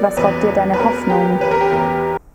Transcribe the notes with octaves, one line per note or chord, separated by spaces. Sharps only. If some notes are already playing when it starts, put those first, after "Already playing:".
Already playing: B2 F#3 D5
E2 B4
E2
B4
B2 A#4
F#3 G4
E2 B4
A#4
G4
E2 A#4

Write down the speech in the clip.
Was raubt dir deine Hoffnung?